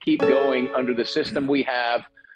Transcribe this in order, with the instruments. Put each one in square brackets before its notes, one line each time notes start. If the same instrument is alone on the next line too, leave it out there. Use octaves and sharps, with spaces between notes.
[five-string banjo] C#4 A4